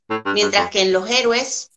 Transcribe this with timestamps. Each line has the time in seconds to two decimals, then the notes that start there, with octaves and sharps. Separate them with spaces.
0.10 A2
0.26 G2
0.41 G2
0.57 F2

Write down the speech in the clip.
Mientras que en los héroes,